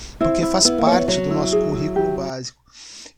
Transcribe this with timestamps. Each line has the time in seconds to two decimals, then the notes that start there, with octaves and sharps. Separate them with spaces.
0.21 C4 E4
0.42 E4
0.65 B3 E4
0.78 A#3
0.87 B3 C#5
1.08 F#3 C#5
1.31 E4
1.52 G#4
1.74 E4
1.96 G4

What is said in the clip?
porque faz parte do nosso currículo básico.